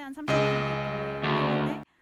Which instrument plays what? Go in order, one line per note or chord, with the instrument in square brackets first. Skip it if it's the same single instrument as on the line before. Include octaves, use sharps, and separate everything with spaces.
[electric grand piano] C#2 C#3 D#5
[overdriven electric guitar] D2